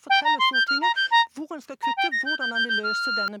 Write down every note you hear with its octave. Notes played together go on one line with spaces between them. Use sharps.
G5
A#5
C6
G6
F6
A#5
G6
A#5
A#5
G5
A#6
G6
G6
G6
G6
F6